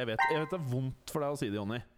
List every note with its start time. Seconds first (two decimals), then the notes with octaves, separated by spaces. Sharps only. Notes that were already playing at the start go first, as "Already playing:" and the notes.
0.19 G5 A#5 C6 B6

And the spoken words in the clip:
Jeg vet, jeg vet det er vondt for deg å si det, Jonny,